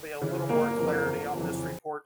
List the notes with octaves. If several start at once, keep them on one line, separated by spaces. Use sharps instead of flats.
C#3 E3
G1 A#3 A#4
F2 C#3 E3
G1
F2 C#3 E3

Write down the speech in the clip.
be a little more clarity on this report